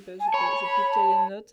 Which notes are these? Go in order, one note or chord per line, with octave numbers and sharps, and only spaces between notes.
G#5
A5
C#5 B5
B5
A5